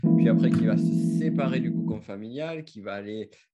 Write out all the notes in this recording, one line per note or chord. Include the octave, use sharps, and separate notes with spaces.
E3 F3 G#3 A#3 C#4 E4